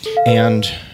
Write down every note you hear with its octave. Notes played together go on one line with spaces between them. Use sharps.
A4
F5
B4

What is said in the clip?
and